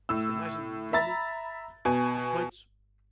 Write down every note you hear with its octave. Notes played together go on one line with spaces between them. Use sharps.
A2 E6
E5 A#5 B5 A6
B2 G#5